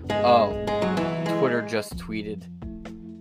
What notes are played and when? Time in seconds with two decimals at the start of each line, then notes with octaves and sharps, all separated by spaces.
0.10 G#3
0.67 G#3
0.82 F#3
0.97 E3
1.26 G#3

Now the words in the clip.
Oh, Twitter just tweeted.